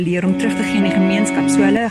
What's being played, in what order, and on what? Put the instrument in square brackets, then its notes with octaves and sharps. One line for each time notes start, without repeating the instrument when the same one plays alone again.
[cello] F#3 [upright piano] C#4
[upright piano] C#4
E4
C#4
C#3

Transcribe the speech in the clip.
leer om terug te gee in die gemeenskap. So hulle